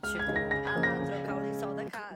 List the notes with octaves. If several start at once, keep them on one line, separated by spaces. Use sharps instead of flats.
C#2 F6
G#6
C#3 G#3 D#4
A#6
C#3 A#6
G#6
F3 A#3 C#4
A#6
C#3
G#3 C#4